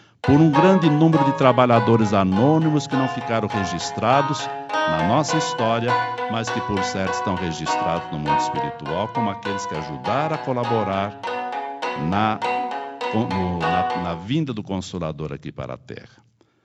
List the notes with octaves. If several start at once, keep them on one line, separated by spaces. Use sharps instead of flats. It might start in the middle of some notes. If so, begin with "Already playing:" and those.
B3
D#4 G#4 C#5
B3
D#4 G#4 C#5
G#3
C#4 F4 B4
G#3
C#4 F4 B4
C#3
G#3 B3 F4
C#3
G#3 B3 F4
C#3
G#3 D#4
C#3
G#3 D#4
F3
B3 F4 B4
F3
B3 F4 B4
B3
F#4 B4
B3
F#4 B4
F#3
B3 D#4 F#4
F#3
B3 D#4 F#4
A#3
F4 B4
A#3
F4 B4
B2
F#3 C#4 G#4
B2
F#3 C#4 G#4
C#3
F#3 B3
C#3
F#3 B3
C#3
F#3 B3
C#3
F#3 B3
B2
G#3 B3 F#4
B2